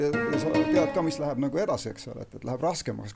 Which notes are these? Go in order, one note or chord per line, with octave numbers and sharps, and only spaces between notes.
A#3
D#4
D#4
C#4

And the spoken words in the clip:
ja, ja sa tead ka, mis läheb nagu edasi, eks ole, et, et läheb raskemaks,